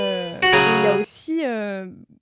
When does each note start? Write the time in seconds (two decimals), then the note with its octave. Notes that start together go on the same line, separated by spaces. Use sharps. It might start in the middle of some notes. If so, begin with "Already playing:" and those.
Already playing: B4
0.43 F#4
0.53 C#3 F#3 G#4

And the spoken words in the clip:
Et il y a aussi